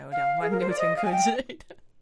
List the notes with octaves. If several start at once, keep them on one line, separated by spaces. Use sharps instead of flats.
F5
G#4
A#4
C5
D5
D#5
F5
G#5
G5